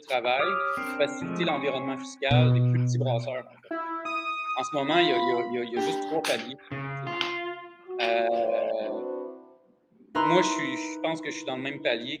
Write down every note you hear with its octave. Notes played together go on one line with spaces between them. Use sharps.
G4 C#5 D6 D#6 F6
C4 D4 A#4
F3 G#3 A3
C4 C#4 C#6
B2
E4
D#6
F4 B5
D4 G4
C#3
F4
F#4
F4 B4 C5 D5
C4 D4 E4 F#4 B4 C5
D#4 E4 A#4 B4 A#5 C6